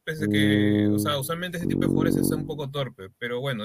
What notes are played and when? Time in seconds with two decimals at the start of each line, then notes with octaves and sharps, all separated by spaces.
0.21 G#2
1.62 F#1